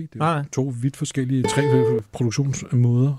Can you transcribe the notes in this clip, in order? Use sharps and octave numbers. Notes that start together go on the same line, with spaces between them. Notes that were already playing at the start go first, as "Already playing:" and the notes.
A4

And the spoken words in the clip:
Det er Nej, to vidt forskellige, tre produktionsmåder.